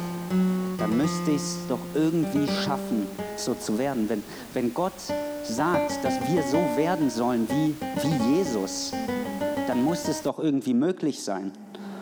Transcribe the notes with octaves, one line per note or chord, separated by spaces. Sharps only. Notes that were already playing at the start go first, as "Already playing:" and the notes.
Already playing: F3
F#3
F3
E3
F3
G3
G#3
G3
G#3
D4
D#4
D4
C#4
C4
C4
C#4
D4
D#4
C#4
C4
D4
C#4
C4
C#4
C#4
C4
B3
C#4
D4
C#4
D#4
D4
D#4